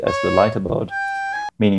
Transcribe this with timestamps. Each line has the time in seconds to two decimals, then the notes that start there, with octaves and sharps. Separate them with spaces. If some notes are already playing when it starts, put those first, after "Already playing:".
0.07 C#5
0.91 G5
1.33 G#5